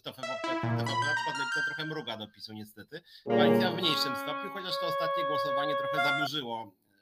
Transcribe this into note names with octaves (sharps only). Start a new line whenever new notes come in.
E5
E4
A#2
B5
G6
A#5
F6
G6
A#2 D3 G3 A#3 G#4 C#5
C#4
C#5
F5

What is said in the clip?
TVP, w TVP na przykład Lewica trochę mruga do PiSu niestety. Koalicja w mniejszym stopniu, chociaż to ostatnie głosowanie trochę zaburzyło